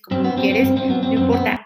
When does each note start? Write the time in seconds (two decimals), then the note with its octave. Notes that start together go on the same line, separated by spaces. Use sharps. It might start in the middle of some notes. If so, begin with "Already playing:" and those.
0.11 G2 C4
0.24 B3
0.37 F#3 C4
0.50 C4
0.63 G2 C4
0.77 C4
0.90 F#3 B3
1.03 C4
1.16 F#2 C4
1.33 B3